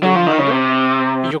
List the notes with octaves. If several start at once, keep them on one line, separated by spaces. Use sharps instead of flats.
F#3
F3
D#3
C#3
C3